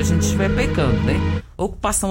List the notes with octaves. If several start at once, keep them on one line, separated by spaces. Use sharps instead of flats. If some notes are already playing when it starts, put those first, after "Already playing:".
Already playing: F2 D#3 G#3 B4
A#4
B4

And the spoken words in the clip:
a gente estiver pecando, né? Ocupação